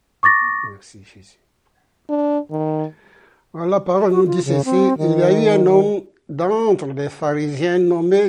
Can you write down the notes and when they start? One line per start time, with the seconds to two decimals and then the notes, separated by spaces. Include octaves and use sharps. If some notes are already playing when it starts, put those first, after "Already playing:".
0.23 C#6 D6 A6 A#6
2.10 D4
2.51 D#3
4.11 F#4
4.27 F4
4.45 C#3
4.65 C4
4.98 D#3